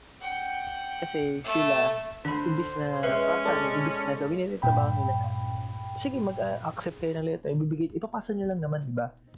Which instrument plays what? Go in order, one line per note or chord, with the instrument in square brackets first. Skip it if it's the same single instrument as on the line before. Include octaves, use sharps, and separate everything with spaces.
[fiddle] F#5 G5
A3
[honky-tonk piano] D3 [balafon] D4 B5 [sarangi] C5
[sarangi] G#3 [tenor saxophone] C#4 [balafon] B4 E5
[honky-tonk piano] A4 D5
[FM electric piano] G2 A#2 G5 B5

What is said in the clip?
kasi sila imbis na para sa amin imbis na gawin nila yung trabaho nila na sige mag-accept kayo ng letter ibibigay ipapasa nyo lang naman di ba?